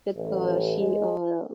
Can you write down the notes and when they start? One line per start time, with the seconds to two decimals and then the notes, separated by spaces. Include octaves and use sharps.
0.15 A1
0.79 G#3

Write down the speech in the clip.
cred că și uh,